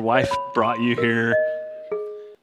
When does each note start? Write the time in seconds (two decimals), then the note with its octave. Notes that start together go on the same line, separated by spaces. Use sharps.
0.14 C#5
0.31 B5
0.62 C6
0.98 A#4
1.32 D#5
1.92 G#4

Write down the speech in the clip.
wife brought you here.